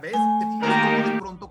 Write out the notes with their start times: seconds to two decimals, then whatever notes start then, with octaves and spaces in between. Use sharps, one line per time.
0.13 A3 G#5
0.62 D#3 A#3 G4 A#4